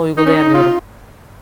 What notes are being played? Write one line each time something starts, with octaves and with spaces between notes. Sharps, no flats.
D#4
C#4
D#4
F4